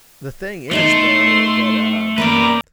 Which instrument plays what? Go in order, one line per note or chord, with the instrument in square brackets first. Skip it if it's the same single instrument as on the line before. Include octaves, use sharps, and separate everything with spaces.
[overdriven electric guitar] A3 [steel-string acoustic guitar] B3 D#4 A4 [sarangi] C6
[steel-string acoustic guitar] A#3 B3 C#4 [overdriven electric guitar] B4 D5 [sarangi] A#5